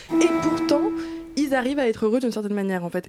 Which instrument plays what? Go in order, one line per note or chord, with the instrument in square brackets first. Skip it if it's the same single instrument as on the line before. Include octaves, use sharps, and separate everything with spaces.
[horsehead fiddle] E4